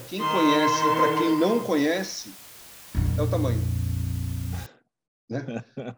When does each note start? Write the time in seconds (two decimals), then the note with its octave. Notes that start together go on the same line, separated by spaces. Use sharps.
0.18 D#3 C6
2.95 A#1 F2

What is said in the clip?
quem conhece e para quem não conhece, é o tamanho. Né?